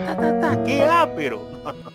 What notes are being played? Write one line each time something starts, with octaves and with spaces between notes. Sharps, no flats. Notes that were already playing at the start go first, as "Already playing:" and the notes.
Already playing: F#3
A#3
A2
B3 D#5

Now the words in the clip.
qué ápero.